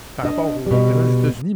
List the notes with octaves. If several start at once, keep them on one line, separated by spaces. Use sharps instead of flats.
D4 D#5
B2 G3